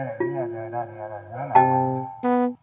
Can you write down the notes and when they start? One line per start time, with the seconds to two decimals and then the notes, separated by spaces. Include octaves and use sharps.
0.20 F4
1.55 C3 D#5 G5 A5
2.24 B3